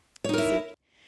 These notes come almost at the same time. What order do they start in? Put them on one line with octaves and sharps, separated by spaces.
C#5 D#4 A#4 E4